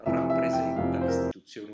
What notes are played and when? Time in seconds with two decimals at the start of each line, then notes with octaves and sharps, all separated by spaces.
0.06 F1 F2 C3 E3 E5
0.30 E5
0.53 G5
0.76 F1 F2 C3 E3 F5
1.01 C5
1.08 A#4